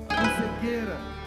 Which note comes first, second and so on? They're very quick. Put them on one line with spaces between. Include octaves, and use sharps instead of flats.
G#4 G5 E4 C5 B4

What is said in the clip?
com cegueira,